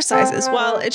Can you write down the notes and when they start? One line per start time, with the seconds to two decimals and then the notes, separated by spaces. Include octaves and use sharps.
0.12 C4 A4
0.34 C4
0.45 C5
0.58 A3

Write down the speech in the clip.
sizes. Well, it